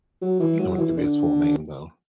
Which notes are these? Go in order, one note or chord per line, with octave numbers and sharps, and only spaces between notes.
F#3
E3
F#3
F#3
E3
D3